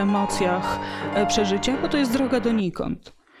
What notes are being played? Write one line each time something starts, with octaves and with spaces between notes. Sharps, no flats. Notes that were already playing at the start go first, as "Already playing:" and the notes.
Already playing: G1 C6
G#5
A#5
G2 D#3 G3 D4
G#5
G1 A#5
G2 D#3 G3 D4
F5
G1 G4
G2 D#3 G3 D4
G1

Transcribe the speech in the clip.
emocjach, e, przeżyciach, bo to jest droga donikąd.